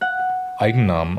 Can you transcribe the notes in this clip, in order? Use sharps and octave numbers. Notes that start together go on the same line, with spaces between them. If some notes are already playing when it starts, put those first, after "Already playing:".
F#5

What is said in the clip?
Eigennamen.